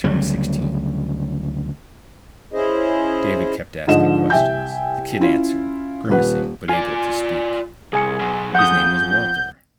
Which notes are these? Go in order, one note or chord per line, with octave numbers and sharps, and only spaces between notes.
D2 C#3 F#3 G3
C#3 C#4 E4 G#4 C5 D#5
G#2 D3 F3 D#5 E7
C2 E5 G5 G#5 G6
C#4 E4 F4
D#1 B4 F#5
F4 D5 G#5
C2 G#4 G#5 C#7
B2 F#3
F2 F#5 D#6 G6